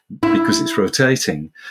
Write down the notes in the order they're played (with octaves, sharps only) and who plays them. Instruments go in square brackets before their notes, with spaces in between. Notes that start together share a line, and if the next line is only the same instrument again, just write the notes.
[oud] E4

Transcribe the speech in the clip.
because it's rotating.